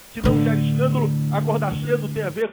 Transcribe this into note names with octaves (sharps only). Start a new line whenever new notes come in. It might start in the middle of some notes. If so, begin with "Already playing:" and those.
A2 D3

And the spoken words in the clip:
que não gera escândalo. Acordar cedo tem a ver